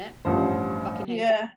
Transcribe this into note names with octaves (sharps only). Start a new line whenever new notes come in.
A1 G2 F3 C5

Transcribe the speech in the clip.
it. Fucking hate yeah.